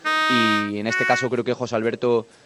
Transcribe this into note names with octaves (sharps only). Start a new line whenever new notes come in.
D#4
F#4